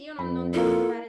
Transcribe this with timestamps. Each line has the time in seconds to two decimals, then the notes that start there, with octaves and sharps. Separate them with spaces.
0.19 F2 B5
0.54 A#3 E4 F4 A4